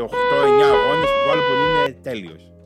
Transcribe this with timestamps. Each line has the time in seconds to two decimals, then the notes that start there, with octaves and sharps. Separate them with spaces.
0.14 B4
0.43 G#4
0.74 B4
1.04 C#5
1.33 B4